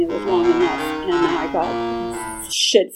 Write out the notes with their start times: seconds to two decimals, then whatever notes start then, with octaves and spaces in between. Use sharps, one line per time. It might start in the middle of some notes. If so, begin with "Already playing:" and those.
0.09 G#2
0.25 A#2
0.42 B2
0.59 C#3
0.77 D#3
1.11 D3
1.21 D3
1.27 C#3
1.61 A#2
2.12 A2